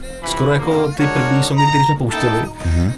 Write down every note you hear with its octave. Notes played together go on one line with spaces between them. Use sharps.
C3 E3 B5
B2 D3 F3 A#3
G#3 D4 F#4 A#4 C#5
A#5
A#3 D#4 E4 A4 G5 A5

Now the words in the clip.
Skoro jako ty první songy, které jsme pouštěli, Mhm.